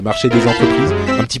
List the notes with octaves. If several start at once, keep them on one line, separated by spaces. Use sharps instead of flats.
E5
B3 C4 E4 F4 A#4
F5 A5 B5 G6 C7
A#3 E4 G4
F#2 G#3
C4 E6 B6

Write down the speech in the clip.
marché des entreprises, un petit